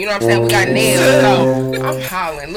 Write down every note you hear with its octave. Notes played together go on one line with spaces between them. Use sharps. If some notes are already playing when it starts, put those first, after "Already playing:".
A#2
C3
C3